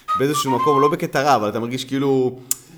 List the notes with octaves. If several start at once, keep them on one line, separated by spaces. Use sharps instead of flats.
D#6
D6
A#5
C6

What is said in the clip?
באיזשהו מקום, לא בקטע רע, אבל אתה מרגיש כאילו,